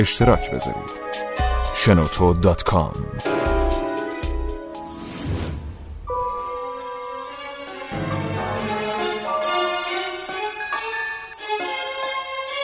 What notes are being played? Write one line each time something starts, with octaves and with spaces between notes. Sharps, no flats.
F#5
C5 D5 F#5
D4 E4 F4 G4 G#4 C#5
B4 B5 D6
G1 G#2 E3
F#4 G#4 C5 D5 D#5 F#5
A4
C#5 D#5 F5 A5 A#5 D6
D#7
G#6
A6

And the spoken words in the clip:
اشتراک بذارید. شنوتو.com